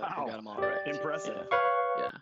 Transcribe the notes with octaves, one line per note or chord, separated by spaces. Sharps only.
G4 D5
B4 C#5 F5 C#6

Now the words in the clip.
wow. who got them all right. Impressive. Yeah. yeah.